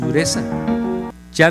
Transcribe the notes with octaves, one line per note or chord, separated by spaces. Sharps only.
D#3
C#4
A#3
D#2
A#3
F#3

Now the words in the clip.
dureza, ya